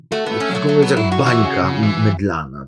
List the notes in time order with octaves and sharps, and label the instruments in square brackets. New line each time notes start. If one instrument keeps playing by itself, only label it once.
[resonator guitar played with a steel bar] A3 [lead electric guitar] F#4
[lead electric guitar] A3 [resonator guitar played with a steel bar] B3
[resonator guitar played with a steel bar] C#4
[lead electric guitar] F#3
[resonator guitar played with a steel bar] A3
A3
B3
E4
F#4
[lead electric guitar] C#3
[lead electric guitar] E3 [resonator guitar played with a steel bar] F#4
[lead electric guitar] C#3
C#3
E3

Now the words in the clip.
krótko mówiąc, jak bańka mydlana.